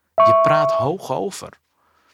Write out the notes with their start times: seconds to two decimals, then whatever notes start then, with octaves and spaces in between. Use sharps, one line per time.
0.18 E5 C#6